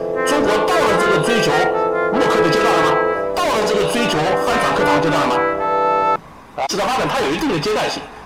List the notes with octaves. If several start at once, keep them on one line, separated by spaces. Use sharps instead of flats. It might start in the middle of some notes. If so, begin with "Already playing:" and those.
Already playing: F2 E3
C4
D4
E4
D4
E4
F4
G4
A#4
A4
F4
E4
G2 E3
D4
C4
C4
D4
D4
E4
A4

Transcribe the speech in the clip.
中国到了这个追求慕课的阶段了吗？到了这个追求翻转课堂的阶段了吗？啊市场发展它有一定的阶段性，